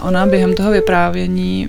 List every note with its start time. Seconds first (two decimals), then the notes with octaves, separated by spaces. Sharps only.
0.04 C#5
0.20 C5
0.37 A4
0.69 A4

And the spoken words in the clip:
ona během toho vyprávění